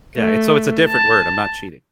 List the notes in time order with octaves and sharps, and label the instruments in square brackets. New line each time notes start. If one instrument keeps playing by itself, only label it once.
[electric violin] A3
A5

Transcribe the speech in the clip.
Yeah, it's so it's a different word. I'm not cheating.